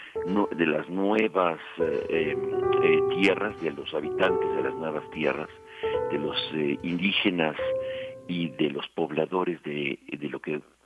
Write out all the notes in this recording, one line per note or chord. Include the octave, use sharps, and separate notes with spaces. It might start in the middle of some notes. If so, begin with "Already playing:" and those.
A4
B4
F#4
G4
F#4
G4
F#4
G4
A4
A4
B4
C5